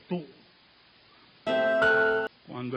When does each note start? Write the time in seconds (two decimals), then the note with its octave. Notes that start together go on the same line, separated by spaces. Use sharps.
1.47 A3 C4 G4 E5
1.82 A4 F6 F#6